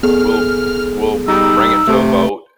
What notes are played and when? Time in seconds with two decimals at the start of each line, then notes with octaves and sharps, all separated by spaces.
0.03 B3 G#4 A4 F6
1.28 G3 D#4 E6
1.87 C3 A3